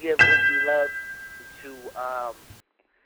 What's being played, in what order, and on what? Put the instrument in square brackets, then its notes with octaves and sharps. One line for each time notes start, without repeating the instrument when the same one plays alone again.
[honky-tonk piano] G6 B6 E7